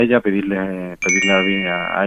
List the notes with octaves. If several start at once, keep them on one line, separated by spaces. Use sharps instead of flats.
D7
C#7
A#6
F7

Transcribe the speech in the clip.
ella, pedirle, pedirle a,